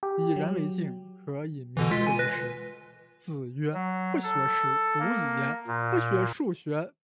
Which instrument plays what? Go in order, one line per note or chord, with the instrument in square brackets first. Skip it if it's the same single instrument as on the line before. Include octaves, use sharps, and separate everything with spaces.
[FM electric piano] G4
F#3
[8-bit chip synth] B2 D3 E3
G#3 F4 B6
G#5
B4 F#6 A#6
[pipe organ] F#3
A4
A#3
A#2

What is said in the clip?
以人为镜，可以明得失。”子曰：“不学诗，无以言；不学数学，